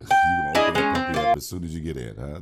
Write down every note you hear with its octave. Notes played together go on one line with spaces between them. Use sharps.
G5
D4 E4 G#4 D#5
G#3 C#4
C4
A#3 F4